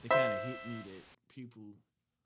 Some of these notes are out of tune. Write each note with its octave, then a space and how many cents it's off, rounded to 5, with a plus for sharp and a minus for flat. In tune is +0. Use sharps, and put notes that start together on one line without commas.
C5 +0 E5 +0